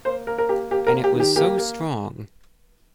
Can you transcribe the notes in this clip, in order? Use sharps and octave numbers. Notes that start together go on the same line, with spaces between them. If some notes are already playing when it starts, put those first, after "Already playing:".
A#3 C5
A#3 A#4
A#4
A#3 G4
A#3 G4
A#4
A#3
G4
D#3 G4
A#3 G4
A#3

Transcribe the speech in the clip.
And it was so strong